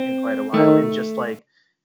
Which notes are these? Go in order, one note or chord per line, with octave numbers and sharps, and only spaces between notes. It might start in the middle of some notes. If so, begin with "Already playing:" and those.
Already playing: C4
D#3 A3